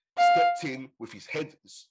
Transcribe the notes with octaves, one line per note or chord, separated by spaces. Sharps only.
F5